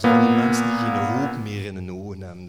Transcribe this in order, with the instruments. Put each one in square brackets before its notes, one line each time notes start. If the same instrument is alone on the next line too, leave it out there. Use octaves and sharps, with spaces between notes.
[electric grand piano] A#2 A#3 B3